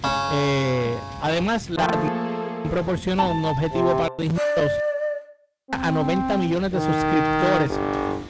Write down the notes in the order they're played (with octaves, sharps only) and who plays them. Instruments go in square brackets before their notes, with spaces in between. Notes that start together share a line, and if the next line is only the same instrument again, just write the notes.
[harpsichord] C#3
[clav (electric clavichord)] F3 A3 [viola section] A#3 G#4 A4
[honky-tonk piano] A5
[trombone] C3
[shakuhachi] D5
[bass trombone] C4
D#3
G1